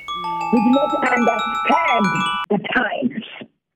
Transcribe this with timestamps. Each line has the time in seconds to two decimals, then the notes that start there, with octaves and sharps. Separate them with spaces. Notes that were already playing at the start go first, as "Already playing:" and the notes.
Already playing: C#7
0.08 D6
0.24 A5
0.41 G#5 E7
0.57 G#5
0.73 E6
0.90 E6
1.06 F#6 E7
1.17 D7
1.22 D6
1.28 D7
1.39 E6
1.55 E6
1.72 B5
1.88 D6
2.04 F#6 D7
2.15 E7
2.20 D6
2.26 F#7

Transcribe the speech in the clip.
Mm. We did not understand the times.